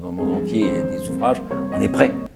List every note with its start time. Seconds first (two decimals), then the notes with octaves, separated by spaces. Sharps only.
0.18 G2 F3 G#3 G#4
0.62 G2 F3 G#3 C5
1.06 C3 G3 A#3
1.51 C3 G3 A#3 C#5
1.72 D#5
1.94 A#2 G3 A#3 C#5